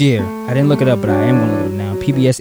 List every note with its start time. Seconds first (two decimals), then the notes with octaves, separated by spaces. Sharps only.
0.19 A3
0.62 G3
0.72 A3
0.82 G3
1.05 F#3 D4 F#4 C#5
1.35 E3
1.63 F#3
1.92 F#3
2.13 E3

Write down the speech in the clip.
year, I didn't look it up but I am going to look it up now. PBS